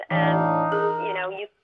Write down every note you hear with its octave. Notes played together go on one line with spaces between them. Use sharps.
A2 E3 D4 D#4 F5
G#4 A#4